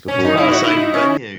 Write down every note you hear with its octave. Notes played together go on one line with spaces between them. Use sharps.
C#4
D#4
E4
F#4
E4
D#4
C#4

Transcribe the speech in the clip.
before in Oh, the same venue.